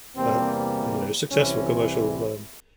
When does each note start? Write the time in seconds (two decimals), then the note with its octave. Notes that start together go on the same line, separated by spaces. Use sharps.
0.16 E2 C3 E3 G3 A#3 C4
1.31 C2 C3 E3 C#4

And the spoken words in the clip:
uh, you know, successful commercial um,